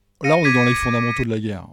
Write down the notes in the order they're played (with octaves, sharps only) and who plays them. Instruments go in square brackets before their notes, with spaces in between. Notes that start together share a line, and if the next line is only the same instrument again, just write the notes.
[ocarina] F5 [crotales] A#6 C#7 D#7
[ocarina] D6 [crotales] G#6 B6 D#7